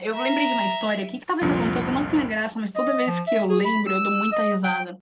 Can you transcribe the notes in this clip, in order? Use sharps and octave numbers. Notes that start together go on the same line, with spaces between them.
E5 A#5
C2 F2 A#2 F3
D#5
F3
E5
G#4
B5
E6
D#5
G5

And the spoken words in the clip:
eu lembrei de uma história aqui que talvez eu contando não tenha graça, mas toda vez que eu lembro, eu dou muita risada.